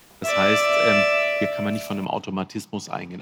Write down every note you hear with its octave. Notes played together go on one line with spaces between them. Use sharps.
D5 E5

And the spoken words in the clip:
Das heißt, ähm, hier kann man nicht von einem Automatismus eingehen.